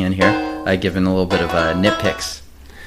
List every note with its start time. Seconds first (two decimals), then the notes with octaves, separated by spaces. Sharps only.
0.21 D#3 F#3 C5
1.30 E3 G3 B3 B4
1.49 F#4
1.59 E4
1.86 E4
2.05 F#4